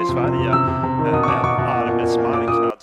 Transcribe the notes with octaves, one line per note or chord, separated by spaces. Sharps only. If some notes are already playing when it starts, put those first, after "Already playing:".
Already playing: F3 C6
C3
C3
C3
C3 E6
C3
C3
D#3
B2 D#6
C#6
B2 D6
B2 C#6
B2
A#2
A#2
A#2
A#2
A#2 D6
A#2 D#6